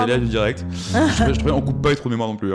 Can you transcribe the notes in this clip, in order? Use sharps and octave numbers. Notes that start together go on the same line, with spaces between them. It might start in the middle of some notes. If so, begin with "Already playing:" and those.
B1
F2
F#2
G#1 D2
F1 C#3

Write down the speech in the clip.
aléas du direct. je, je, je, on coupe pas les trous de mémoire non plus.